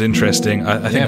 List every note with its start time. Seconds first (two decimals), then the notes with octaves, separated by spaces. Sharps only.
0.10 E3 F#3 A#3 B3